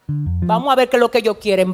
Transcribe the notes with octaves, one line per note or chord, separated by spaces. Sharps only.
D3
F2
F3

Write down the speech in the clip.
Vamos a ver qué es lo que ellos quieren.